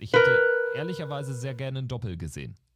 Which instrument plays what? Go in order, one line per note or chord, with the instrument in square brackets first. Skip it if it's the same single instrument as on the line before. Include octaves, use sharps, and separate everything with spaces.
[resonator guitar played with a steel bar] A#4 B4